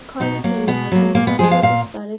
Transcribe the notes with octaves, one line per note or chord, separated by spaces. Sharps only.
B2 D#4
F#3 A#3
B2 B3
F#3 A#3
A#2 A#3
B3
F3 G#3 G#4
F5
A#2 F5